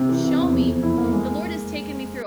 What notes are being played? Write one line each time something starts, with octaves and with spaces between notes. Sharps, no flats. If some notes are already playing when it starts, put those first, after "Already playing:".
Already playing: C3 C4
E3
C3
E2
F2
F2
E4
A#3
G#3